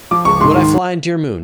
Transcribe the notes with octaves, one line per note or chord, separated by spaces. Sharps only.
F3 D6
C#2 C#6
G#2 C6
D#3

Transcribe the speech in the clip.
would I fly on dearMoon?